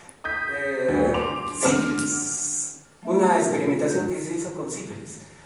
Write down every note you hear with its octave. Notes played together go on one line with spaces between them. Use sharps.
D#6 G6 B6
D2 G2
C6 D6 F7
D3 F6
F3 F#3 A3 B3 C#4 E5
B2 C#4 D#4 F4
G2 G#3 D4 G6